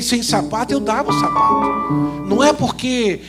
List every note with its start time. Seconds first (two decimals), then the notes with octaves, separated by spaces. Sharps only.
0.28 D3
0.69 G#3 C#4
1.08 D3 B5 D6
1.36 A5 C#6
1.49 G#3 C#4
1.62 B5 D6
1.89 D3
2.29 G#3 B3 D4